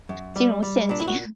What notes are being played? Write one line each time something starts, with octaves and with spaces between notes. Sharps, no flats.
F#2
G3
G3
A#2 D4
E4
F#4